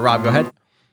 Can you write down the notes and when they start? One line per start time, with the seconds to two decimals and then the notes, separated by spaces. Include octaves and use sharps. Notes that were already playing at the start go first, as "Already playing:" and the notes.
Already playing: F4
0.09 A2
0.24 B2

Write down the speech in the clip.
Rob, go ahead.